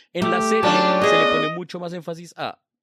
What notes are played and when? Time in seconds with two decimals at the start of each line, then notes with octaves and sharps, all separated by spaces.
0.22 A3 G4
0.63 F#3 C#4 D4 F4 A5
1.02 B3 G#4 D#5